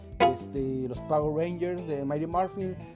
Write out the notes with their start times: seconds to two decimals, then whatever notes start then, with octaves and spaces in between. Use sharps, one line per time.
0.21 B3 F4 G#4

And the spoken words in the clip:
este, los Power Rangers, de Mighty Morphin.